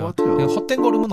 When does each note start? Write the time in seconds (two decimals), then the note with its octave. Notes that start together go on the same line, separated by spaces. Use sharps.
0.18 D4 F4 A4
0.77 D4 F4 A4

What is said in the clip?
것 같아요. 그냥 헛된 걸음은